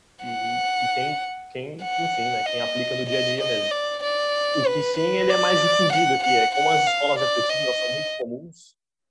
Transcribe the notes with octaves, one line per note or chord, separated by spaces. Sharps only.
F#5
F#5
D#5
D#5
D#5
D5
D5
B4
B4
D5
F#5
F#5
F#5
F5
D5
D#5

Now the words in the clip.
E, e, tem quem, enfim, né, quem aplica no dia a dia mesmo. O que sim, ele é mais difundido aqui, é como as escolas de atletismo são muito comuns,